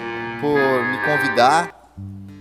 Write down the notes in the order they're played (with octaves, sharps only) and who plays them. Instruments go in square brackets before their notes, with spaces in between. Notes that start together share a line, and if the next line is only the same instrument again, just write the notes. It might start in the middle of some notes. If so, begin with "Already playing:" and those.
Already playing: [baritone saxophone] A#2
[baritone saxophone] G#2 [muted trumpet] G#4
[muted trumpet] G4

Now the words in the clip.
por me convidar